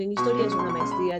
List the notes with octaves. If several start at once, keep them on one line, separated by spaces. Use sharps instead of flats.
B2 C#6
G#3 C#4
C#6
B2 C6
C#6
G#3 C#4 C6
B5